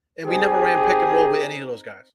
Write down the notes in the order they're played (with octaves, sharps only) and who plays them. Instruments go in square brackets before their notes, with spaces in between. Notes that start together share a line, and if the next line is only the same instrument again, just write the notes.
[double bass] C4 D#4 [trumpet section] G4 G#4